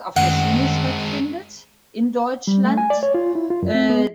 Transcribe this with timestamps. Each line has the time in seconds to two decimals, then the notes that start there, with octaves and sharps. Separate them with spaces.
0.16 F#2 D#3 G#3 A3 C4 F#5
2.47 G3
2.64 A3
2.77 G#5
2.90 D5
3.03 C#5
3.14 F4
3.35 E4
3.50 F4
3.63 F#2
3.75 C4
3.90 B3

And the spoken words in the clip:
auf der Schiene stattfindet in Deutschland. Äh,